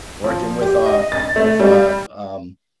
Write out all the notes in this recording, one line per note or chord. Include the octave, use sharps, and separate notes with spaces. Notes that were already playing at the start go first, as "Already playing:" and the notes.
F3
G4
D#5
A6
A3
G3